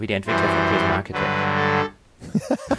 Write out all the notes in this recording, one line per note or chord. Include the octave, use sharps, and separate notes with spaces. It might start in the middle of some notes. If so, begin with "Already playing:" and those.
F#2 E3 G3 C5
G2 D3 F#3 B4
A4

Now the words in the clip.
wie die Entwickler von Prison Architect.